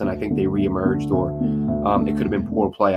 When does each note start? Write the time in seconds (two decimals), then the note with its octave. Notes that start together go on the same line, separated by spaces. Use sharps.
0.03 D2
0.30 D3 A3
0.58 D2
0.85 D3 A3
1.13 D2
1.40 D3 A3
1.68 D2
1.96 D3 A3
2.24 E1
2.52 A3 D4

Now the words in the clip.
And I think they reemerged, or um, it could have been poor play.